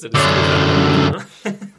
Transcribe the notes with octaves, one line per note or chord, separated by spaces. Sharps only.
F#2 D3